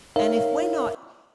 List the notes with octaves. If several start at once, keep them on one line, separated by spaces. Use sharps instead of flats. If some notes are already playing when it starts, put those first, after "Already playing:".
D#4 A#4 C#5 E5 F5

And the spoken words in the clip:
And if we're not